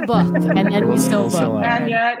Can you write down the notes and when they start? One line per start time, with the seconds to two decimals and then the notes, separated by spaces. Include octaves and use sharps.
0.13 C#3 F3
0.35 D#3
0.55 C#3 G#3
0.77 C3
0.90 C3
0.97 C#3 C4
1.40 C4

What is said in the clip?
book. And then we still still book. and yet,